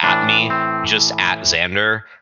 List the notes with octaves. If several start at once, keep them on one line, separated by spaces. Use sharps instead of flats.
A2 E3 D4
C4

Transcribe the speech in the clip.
at me, just at Xander,